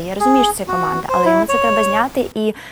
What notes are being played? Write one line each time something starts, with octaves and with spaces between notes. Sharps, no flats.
G#4
F#4
C5
E4
C#5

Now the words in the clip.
Я розумію, що це команда, але йому це треба зняти і